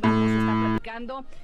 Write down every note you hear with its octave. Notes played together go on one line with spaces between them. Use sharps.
A2